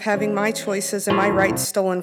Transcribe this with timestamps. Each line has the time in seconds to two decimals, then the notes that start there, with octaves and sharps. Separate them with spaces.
0.14 E3 C4 C#4
1.10 A2 F3
1.29 A#1 E2
1.47 C2 C4